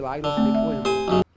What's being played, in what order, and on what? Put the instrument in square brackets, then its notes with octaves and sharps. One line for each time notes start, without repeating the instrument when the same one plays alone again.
[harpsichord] D3
[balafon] A3 C4
E5
[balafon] G4 [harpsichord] C5 G#5
[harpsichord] B1 F#2 C#3